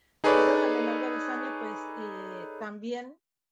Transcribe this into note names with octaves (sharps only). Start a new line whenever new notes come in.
D#4 G#4 A4 B4 C#5 D5